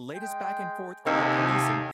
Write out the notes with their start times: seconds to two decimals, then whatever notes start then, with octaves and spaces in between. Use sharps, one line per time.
0.15 G#3 G5
1.06 D#2 C3 D#4 A4 D#5 G#5